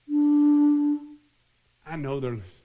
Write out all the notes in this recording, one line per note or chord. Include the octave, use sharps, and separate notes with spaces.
D4